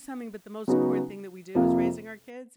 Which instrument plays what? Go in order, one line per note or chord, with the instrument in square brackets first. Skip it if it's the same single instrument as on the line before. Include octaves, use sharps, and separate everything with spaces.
[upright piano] C#3 F#3 B3 D#4 F#4
F2 C3 F3 A#3